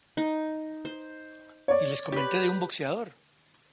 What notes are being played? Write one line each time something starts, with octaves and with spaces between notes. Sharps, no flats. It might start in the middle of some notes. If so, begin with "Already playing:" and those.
D#4
C5
C#5 D5
G4 B4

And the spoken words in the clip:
Y les comenté de un boxeador.